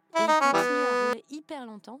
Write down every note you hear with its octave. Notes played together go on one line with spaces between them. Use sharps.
E4
D#4
C#4
E3 G3 B3